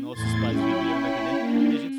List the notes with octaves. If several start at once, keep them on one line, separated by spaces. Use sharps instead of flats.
E2 A2 C6 G#6 A6
C#4 E4 C#5 G5 B5
A#3 D4